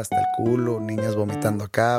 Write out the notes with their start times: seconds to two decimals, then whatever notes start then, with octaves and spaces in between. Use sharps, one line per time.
0.12 F#5
0.46 E4
0.98 C5
1.29 D3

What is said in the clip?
hasta el culo, niñas vomitando acá,